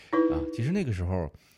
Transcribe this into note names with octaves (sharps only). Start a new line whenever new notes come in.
D#4 E4 B4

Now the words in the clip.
啊，其实那个时候，